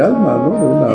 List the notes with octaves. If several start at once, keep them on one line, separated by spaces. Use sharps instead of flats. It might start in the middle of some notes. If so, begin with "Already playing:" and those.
Already playing: E2 D#3 G#3
C#4
D#4